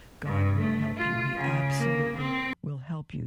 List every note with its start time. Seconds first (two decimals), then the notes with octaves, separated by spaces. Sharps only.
0.25 G2
0.61 A3
0.97 F4
1.36 C#3
1.78 A#3
2.18 C4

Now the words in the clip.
God will help you. He absolutely will help you.